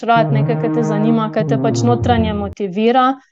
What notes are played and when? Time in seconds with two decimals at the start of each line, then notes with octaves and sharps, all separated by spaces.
0.16 D#3
0.29 C#3
0.42 D#3
1.40 D#3
1.48 C#3
1.55 C3
1.63 C#3
1.70 A#2
2.02 F#2
2.18 F2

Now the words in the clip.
rad, nekaj, kar te zanima, kar te pač notranje motivira,